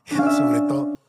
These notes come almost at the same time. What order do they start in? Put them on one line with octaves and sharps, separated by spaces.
D4 C#4 F5 D5 E5